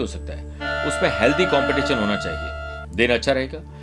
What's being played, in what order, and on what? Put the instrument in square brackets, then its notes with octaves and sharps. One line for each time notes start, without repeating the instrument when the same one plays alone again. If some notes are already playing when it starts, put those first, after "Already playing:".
[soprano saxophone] D4 [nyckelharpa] E5 F5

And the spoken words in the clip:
हो सकता है। उसमें हेल्दी कॉम्पिटिशन होना चाहिए। दिन अच्छा रहेगा।